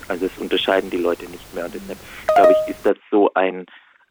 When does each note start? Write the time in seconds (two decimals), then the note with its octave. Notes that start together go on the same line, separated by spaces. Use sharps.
2.29 D#5
2.36 F5
2.44 D#5